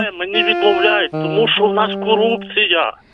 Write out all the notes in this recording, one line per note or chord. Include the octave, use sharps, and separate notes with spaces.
F4
D#3
G3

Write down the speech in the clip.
Але мені відмовляють, тому що в нас корупція.